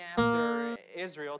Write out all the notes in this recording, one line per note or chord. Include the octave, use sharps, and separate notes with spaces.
A#3